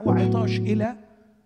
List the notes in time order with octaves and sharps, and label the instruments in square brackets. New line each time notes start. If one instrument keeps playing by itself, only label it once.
[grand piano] A2 F#3 B3 F#4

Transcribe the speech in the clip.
وعطاش إلى